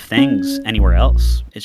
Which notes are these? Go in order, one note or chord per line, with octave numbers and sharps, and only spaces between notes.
C#4
A#1